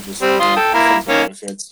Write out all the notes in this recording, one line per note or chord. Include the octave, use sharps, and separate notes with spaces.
G3 C4
F4 C6 D#6
A4 G5
A#3 E4 A#4
D#3 A#3 C#4